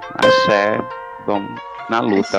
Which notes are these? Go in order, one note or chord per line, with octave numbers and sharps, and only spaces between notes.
C5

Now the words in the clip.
Axé, vamos na luta.